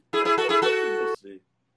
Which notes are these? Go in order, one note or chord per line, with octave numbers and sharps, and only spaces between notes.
E4 G#4
E4 G#4
F#4 A4
E4 G#4
F#4 A4